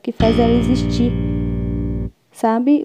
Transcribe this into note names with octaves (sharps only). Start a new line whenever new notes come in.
A#1 G2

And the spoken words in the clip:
que faz ela existir. Sabe?